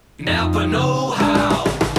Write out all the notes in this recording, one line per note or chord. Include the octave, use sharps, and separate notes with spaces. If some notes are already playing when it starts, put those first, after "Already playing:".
F2 D#4
C#3
G#3 D4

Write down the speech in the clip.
Napa Know How.